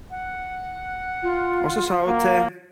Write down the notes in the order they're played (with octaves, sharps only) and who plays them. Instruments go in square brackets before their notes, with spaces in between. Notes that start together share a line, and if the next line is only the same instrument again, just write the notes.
[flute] F#5
[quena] F4
[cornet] A#3 [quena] F#5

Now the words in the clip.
Og så sa hun til